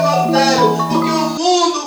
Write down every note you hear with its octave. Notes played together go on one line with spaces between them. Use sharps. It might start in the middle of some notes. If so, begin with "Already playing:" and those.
Already playing: E3 E5
F#5
A#3 E4
G#5
E3 B5
C#6
A#3 E4
D#6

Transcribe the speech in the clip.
do adultério, porque o mundo